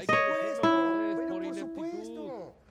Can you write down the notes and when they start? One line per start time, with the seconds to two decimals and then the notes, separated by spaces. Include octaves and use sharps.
0.09 C#5 D#5
0.63 E4